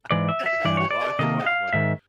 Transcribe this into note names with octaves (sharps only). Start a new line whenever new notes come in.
G#2 E3 D5
E5
E5
G2 E3 D5
C#5
D5
C3 D#3 A#3 D#5
F5
G#2 D#3 E5